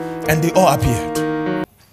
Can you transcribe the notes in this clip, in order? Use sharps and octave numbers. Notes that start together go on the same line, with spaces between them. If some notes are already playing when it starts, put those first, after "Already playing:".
Already playing: E3 D#4 F#4
A#3
D#3
A#3
D#3
F#3